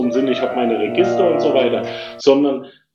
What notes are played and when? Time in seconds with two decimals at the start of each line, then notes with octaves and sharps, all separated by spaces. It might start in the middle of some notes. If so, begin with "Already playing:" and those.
0.03 D5
0.15 D#5
0.26 E5
0.38 F5
0.50 E5 F#5
0.75 E5 F#5
0.87 A#2
0.99 D#5 F5
1.18 D#5
1.24 D5 E5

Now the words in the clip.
im Sinne, ich habe meine Register und so weiter, sondern